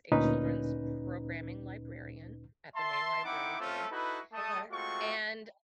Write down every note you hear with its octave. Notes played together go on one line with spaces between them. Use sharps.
D2 A#2 C#4 D#4 B4
E5 A5 C6
C4 D#4 E4 F#5 D6
A3 C4 C#4 F4 A4
D#4 E4 F#4 A4 B4
A3 A5 D#6
G#3 A3 C4 F4 F#4 C#6